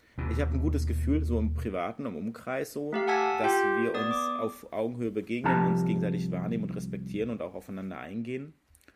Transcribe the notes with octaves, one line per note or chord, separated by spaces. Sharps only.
D#2 B2
A3 G4 F5
F#5 G#5 A5 E6 G#6 B6
F4 G4 G5 G6
B3 D5 D#6
D6
C2 F3 D#4 G4 A5 A#5